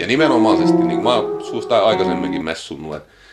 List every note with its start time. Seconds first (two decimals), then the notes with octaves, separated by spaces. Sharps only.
0.15 E4
0.22 D#4
0.30 E4
0.52 F#3
0.59 F3 E4
0.73 E4
0.83 F4
0.89 F#4
1.03 G#4
1.25 G4
1.47 F#4
1.69 G4
1.91 F#3 F#4
2.04 C4
2.13 C#4